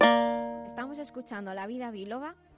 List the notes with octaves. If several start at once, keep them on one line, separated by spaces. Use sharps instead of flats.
A#3 D5